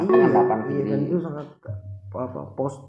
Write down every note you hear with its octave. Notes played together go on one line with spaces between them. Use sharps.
F#4 A6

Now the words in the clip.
Iya, pengendapan iya, diri. dan itu sangat apa, apa post